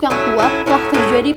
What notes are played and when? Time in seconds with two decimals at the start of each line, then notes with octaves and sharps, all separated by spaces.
0.10 A2 F#3 C#4 E4
0.39 A2 F#3 C#4 E4
0.66 A2 F#3 C#4 E4
0.94 A2 F#3 C#4 E4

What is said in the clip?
yang kuat telah terjadi